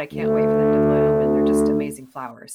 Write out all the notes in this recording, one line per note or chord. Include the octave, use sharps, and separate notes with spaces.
D2 A3